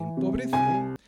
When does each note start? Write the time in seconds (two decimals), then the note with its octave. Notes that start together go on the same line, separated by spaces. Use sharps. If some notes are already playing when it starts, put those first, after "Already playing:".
Already playing: E3
0.17 C3
0.53 C2 G#5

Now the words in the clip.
empobrece,